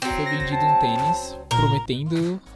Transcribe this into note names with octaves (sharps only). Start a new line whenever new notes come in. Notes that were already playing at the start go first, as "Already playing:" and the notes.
F#3 C4
A#6
A5
A#2 A#4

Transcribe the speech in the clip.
foi vendido um tênis prometendo